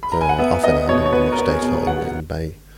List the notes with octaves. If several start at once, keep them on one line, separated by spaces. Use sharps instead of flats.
B5
A#5
G#5
F#5
B3 E5
B3 D#5
B2 C#5
C#5
B3 B4
A#4
B3
G#4
B2
B3 F#5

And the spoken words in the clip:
eh, af en aan. En nog steeds wel in, in- bij